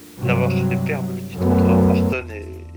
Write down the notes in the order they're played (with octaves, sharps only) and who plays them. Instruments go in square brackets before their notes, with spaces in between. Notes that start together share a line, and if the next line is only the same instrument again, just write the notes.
[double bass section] G2 C3 F#3
[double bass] F#2 A3 [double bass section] F#3 B3